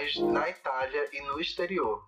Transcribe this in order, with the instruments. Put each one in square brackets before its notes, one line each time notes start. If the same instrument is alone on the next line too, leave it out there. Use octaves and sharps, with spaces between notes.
[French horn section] G#2 D#3 G#3 F4